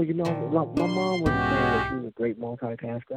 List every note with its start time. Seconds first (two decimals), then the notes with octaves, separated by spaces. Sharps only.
0.25 A#2 D#3 F3
0.77 G3 A#3 D4 C6
1.26 B1 G#2 E3 G#3 B3 C#4 F#4 G4